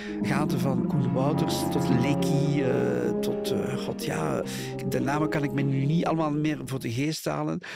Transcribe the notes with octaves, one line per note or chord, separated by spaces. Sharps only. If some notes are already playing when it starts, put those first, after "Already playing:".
Already playing: G#3
D#3
G2
F3
F3
G2
F3
C#3
C#3
C#3
F2
F3
F3
C#3
F3
C#4
G4
C#4
G4
G#4
G#3
G#3
G#3
C#4
G4
G3
G4
A#3
A#3
A#3
G3
G3
C3
G3
C#4
G#4
D#4
G#4
D#4
G#3
F3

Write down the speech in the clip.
Gaande van Koen Wouders tot Lecky, tot god ja, de namen kan ik me nu niet allemaal meer voor de geest halen.